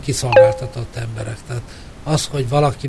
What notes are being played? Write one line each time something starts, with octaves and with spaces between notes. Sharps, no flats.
C5 G#5